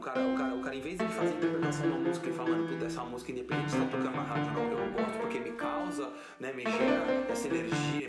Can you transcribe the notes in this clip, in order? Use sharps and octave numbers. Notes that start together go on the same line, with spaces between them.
C4
A3
F3
E3
D3
E3
F3
E3
E3
D3
C3
C3
D3
D3
A#3
G3
A3
A#3
D4
A3
A#3
C4
D4
C4
A#3
E3
D3